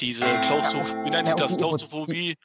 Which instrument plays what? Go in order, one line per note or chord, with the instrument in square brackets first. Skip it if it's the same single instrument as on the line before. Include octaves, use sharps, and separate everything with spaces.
[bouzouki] A2 C4